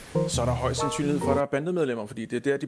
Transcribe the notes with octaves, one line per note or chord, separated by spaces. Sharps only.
D#3 F3 A#4 C5
D#2 B2
A#4 D#5 A5 C#6 E6
F3
F#2 B3 G4 A4 A#4 A#5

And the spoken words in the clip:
så er der høj sandsynlighed for, at der er bandemedlemmer, fordi det er der, de